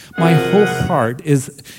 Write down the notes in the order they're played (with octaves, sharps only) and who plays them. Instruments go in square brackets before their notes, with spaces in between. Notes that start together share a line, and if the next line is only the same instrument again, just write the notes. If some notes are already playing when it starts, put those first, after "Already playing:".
[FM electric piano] C3 F3 [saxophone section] F#4 G#4 D#5 [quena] A#4 [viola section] F#5